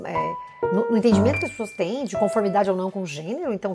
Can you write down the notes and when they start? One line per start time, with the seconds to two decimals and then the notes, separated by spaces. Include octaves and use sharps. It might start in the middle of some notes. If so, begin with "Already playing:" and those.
0.15 B5
0.63 A#4
1.12 G1
1.34 D7
2.15 E5